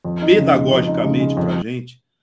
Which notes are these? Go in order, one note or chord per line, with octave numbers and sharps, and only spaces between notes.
F2
D#4
C#3
G#3
F2
D#4
C#3
G#3
F2